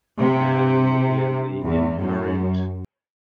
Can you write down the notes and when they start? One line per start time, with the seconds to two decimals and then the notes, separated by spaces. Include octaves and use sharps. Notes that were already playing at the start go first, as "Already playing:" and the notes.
0.21 C3
1.62 E2
1.98 F#2